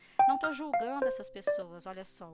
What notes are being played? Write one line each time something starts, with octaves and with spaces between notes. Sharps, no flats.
G5
F6
F5
C5
D5